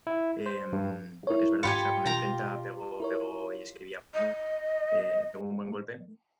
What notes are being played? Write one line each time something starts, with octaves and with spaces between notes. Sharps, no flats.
E4
C5
G2
E4 A#4 C#5
G#2 F4 G4 G#5 B5 C#7
B2 F4 G5 A#5
E4 A#4 C#5
D#5